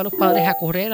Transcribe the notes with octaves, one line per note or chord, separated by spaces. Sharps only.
F#4
E4
F5
B4
G5